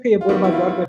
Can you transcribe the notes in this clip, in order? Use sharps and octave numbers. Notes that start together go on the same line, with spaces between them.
F4
D#3 G3 B3 F#4
E4
F4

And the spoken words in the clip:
că e vorba doar de